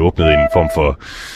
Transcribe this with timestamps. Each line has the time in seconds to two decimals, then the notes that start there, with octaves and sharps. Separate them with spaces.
0.21 E5
0.50 E5